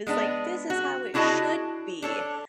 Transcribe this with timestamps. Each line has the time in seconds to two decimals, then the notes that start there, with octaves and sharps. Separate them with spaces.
0.07 G#3 B3 D4
0.70 F#4
1.14 D4 E4 F#4 G#4 D#5 A5
2.02 D4 A4 C#5